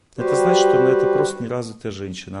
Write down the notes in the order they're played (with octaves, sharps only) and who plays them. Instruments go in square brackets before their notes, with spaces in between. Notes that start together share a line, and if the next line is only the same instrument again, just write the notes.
[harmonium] G3 F#4 G4 B4 C5